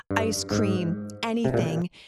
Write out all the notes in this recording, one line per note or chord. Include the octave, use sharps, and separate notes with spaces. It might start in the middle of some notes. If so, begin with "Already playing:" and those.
G2
G#2
C3
A#2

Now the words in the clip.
ice cream, anything